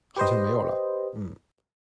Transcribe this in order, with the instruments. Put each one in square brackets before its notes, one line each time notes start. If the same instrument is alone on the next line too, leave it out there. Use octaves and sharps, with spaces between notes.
[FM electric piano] G4 B4 C5 D#5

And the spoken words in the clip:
好像没有了。嗯